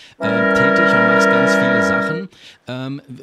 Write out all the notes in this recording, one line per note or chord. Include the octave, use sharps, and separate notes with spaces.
E3 G3 C#4 A#4